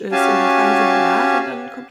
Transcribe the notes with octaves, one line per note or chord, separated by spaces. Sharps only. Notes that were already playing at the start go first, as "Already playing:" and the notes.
C#4 F#4 G4 F5 G#5 A5